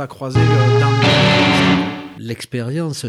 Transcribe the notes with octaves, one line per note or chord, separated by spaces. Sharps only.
A#2 C4 G#4
F#2 D3 F#3 D4